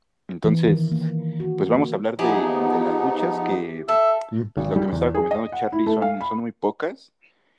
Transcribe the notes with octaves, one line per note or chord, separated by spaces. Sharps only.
E3
D#3
A#3
F#4
A#3
F3 B3 D#4 E4 G4 G#4
A4 E5
G#1
G3
E2
G#4
D#5
F#5
E4
A3
F5
B5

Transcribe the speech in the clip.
entonces, pues vamos a hablar de, de las luchas que, pues lo que me estaba comentando Charlie, son, son muy pocas.